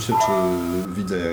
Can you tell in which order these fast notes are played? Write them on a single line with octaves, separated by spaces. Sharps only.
A5 B5 F#5 E5 D6